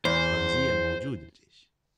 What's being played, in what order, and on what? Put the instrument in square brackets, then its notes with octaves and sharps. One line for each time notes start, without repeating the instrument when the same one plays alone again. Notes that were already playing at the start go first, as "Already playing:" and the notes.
[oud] E2 [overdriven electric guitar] C5